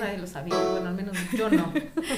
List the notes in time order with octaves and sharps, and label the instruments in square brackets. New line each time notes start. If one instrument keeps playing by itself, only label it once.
[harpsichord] F#3 A3 E4 B4